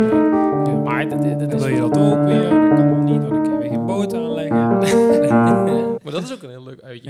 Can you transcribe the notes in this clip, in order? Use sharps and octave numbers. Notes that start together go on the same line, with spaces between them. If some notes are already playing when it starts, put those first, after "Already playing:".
Already playing: A3
D#4
G4
D3
A3
D#4
D3
D3
A3
D#4
D3
D3
A3
D#4
D3
D3
A3
D#4
D4
A#2
G3
A#3
D4
A#2
G3
A#3
D4
A#2
G3
A#3